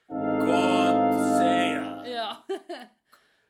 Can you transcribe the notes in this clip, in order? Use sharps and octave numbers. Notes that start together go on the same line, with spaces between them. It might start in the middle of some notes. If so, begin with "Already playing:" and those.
A1 G#3 C4 D#4 A4 F5